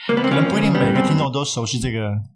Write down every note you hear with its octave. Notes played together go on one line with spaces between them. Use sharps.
C#2 A#3
B3
C4
F3 C#4
D2
G3 B3
F#2 C4